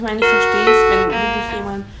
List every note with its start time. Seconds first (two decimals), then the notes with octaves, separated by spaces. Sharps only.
0.22 F#4 A#4
0.67 A4
1.12 A#3